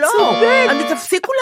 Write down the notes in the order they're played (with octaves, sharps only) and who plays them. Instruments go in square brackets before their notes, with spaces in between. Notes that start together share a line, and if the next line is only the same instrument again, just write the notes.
[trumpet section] G#3 F4 C#6 [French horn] A#3 [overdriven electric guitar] D5 [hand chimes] F5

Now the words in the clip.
לא. צודק. אני תפסיקו